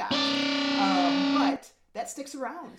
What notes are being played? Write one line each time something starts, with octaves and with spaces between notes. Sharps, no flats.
C#4 D5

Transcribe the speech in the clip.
out. Um, but that sticks around.